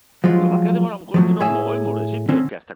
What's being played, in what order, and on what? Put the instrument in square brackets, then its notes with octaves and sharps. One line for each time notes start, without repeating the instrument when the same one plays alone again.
[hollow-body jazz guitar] F3 F#3 G#3 F4
F3 F#3 A3
A2 G#4 C#5 E5 G#5
D3 C4 C#4